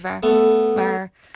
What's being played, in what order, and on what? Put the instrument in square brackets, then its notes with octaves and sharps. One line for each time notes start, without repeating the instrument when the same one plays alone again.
[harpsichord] A3 B3